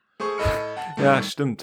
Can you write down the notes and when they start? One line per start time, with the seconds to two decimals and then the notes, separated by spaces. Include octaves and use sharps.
0.20 A3 G#4 C5 C#6 D#6
0.38 A2 A4 D#5 B5 F6 C#7
0.77 F#5 A5
0.97 A2 D#3 G3 A3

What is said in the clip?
Ja, stimmt.